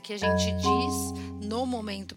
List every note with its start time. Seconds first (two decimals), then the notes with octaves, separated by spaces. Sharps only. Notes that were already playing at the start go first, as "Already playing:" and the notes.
0.22 F2 F#3 A4 D#5 B5 G#6
0.63 C4 G#4 F#5 C6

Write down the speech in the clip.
que a gente diz no momento